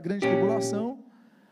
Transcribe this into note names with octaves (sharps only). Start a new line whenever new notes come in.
A#2 C#4 G4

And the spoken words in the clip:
grande tribulação,